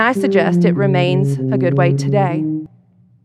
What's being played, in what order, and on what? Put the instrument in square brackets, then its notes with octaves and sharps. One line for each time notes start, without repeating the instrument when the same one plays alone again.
[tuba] G3
F3
C#3
C#3
C3
C#3
C#3
D#3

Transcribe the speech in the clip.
I suggest it remains a good way today.